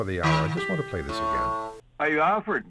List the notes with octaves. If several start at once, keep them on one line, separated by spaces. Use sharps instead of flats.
D#3
G4
A2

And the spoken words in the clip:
of the hour, I just want to play this again. I offered.